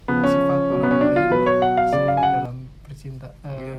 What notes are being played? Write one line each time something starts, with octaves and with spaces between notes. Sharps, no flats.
C#3 F3 B3
C#4
B2 F#3
B3
C#4
D4
F4
B2 F#3 B4
C#5
F#5
F5
C#3 F#3 D5
F5
G#5
F#5